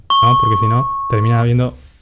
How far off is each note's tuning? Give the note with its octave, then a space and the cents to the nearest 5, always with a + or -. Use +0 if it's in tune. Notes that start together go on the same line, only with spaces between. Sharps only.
C#6 -15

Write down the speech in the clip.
¿no? Porque si no, termina habiendo